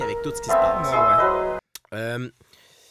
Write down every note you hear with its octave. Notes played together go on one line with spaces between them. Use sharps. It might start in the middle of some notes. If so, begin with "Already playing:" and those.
A#4
A3 B3 C4 E5
E4 G#4 C6 E6
F#3 B4 C5 D#5